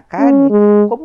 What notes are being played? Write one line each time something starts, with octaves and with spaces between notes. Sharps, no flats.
C#4
G#3